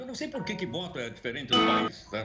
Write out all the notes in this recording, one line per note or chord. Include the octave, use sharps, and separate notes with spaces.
A3 B3 E4 D#6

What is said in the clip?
Eu não sei por que, que moto é diferente do país, tá?